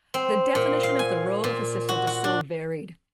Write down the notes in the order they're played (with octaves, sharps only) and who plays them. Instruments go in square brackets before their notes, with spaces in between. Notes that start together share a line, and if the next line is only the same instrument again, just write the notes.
[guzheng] C4
A#2
F5
G#5
A#2
F#4
F#4
D4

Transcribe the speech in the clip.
the definition of the role of assistant is so varied,